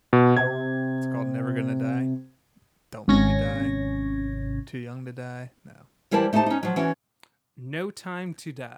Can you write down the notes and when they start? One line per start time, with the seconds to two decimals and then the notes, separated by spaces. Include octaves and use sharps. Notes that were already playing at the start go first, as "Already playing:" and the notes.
0.13 B2
0.37 C3 G#6
3.08 G#1 C3 C#4 C#6 G#6 A#6
6.11 E3 G3 E4 A#4 C5 A5
6.33 A3 D#4 G4 C5 A5
6.46 C#4 D#4
6.63 F3 F#3
6.76 E3 C#4 F#4